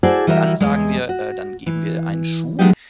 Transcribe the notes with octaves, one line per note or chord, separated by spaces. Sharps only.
E4 F#4 G#4 A4 C5 D5
E3 G3 F#4 A#4 C#5 E5
E2 G#3
F#4
E3
F#3 G#3 A3 B3 D#4 G4